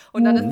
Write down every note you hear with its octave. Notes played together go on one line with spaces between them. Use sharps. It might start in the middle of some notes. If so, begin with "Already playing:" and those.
A#3